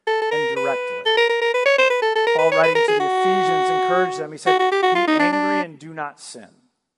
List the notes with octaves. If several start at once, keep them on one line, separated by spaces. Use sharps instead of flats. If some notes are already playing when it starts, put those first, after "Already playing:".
A4
A4
A#4
B4
A4
A#4
A#4
A#4
B4
C#5
C5
B4
A4
A4
A#4
B4
C#5
B4
A#4
G#4
F#4
F#4
F#4
G4
F#4
F4
D#4
D4
D4